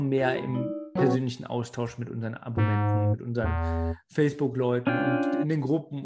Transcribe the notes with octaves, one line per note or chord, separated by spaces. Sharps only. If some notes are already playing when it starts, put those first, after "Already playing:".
F4 G4
G#3 B5
D#4 E4 D5
F#3 C4 F#4 B4
G#2
E2
C#4 D4 F4 G5